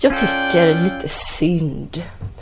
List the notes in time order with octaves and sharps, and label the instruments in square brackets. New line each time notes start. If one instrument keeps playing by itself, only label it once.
[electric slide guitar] C#4 F4 A4 [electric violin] D5 G5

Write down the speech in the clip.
Jag tycker lite synd